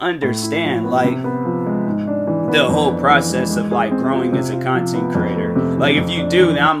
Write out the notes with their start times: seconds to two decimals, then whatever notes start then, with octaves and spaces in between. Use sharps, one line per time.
0.22 A2
0.42 E4
0.63 F3
0.84 B3
1.04 C3
1.24 B3
1.45 F3
1.66 G#3
1.86 G#2
2.07 D4
2.27 E3
2.48 B3
2.68 F2
2.89 D4
3.10 E3
3.30 G#3
3.50 G#3
3.71 G#4
3.91 C4
4.12 F4
4.33 C3
4.53 F4
4.74 F3
4.94 B3
5.15 F2
5.36 A3
5.56 C3
5.77 E3
5.96 F2
6.17 D4
6.38 E3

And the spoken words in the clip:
understand. Like the whole process of like growing as a content creator. Like if you do, then I'm